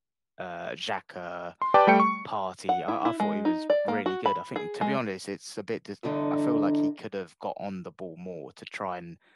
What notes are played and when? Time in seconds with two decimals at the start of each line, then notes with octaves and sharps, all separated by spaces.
1.62 C6
1.74 G4 B4 D5 G5 A5 D6
1.87 G3 A3 G5 C#7
2.00 C#6
2.69 F#5
2.88 E4
3.05 E4
3.20 G#3
3.45 D#4
3.70 D5
3.88 A#3
4.06 F#4
4.26 B5
4.56 G#4
4.81 G#3
6.03 E2 G2 D3 D#4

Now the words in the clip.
uh Xhaka Partey, I, I thought he was really good. I think to be honest, it's a bit dis- I feel like he could have got on the ball more to try and